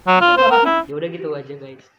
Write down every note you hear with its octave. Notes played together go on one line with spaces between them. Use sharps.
F#3
F4
C5
A#4
E4